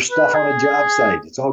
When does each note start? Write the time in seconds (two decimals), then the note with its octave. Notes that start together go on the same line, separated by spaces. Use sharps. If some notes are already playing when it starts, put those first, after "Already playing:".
0.11 B4
0.34 G#4